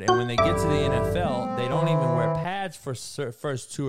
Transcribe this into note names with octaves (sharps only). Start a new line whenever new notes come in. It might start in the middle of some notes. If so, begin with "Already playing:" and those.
F#4 G6
G#1 F#2 D3 C4 E4 G4 E5 D6
G3 A3 B3 C4
D#3 E3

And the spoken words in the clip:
And when they get to the NFL, they don't even wear pads for first two